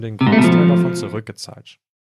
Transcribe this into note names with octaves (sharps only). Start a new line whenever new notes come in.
C3
G#2
A3
B2
F3